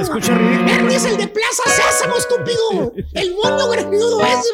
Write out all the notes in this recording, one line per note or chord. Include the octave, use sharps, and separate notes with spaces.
F3 F#3 A#3
B4 C#5 D#5 F#5
G2 D4
B3 D#5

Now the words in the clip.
escucha ridículo, Ernie es el de Plaza Sésamo, estúpido. El moño greñudo ese,